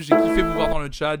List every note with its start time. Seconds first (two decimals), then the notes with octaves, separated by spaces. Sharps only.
0.11 A3 E4
0.56 A3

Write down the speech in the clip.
J'ai kiffé vous voir dans le chat.